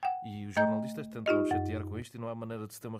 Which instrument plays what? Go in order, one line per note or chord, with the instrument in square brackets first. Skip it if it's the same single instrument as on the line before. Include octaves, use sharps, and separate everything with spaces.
[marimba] F#5 G5
A3 D#5 A#5 G6
D#4 F4 G4 D#5
F#2